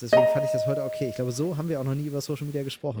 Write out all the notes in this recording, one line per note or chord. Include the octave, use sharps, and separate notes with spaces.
D#5 A#5